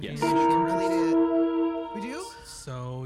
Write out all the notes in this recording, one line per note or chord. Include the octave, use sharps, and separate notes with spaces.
E4 A#4